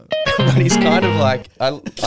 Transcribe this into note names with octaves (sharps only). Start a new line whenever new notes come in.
D#5
C#5
C3 C5
G3 A#3 G#4
G4
G#4
G#2 A#4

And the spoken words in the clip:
but he's kind of like, I, I,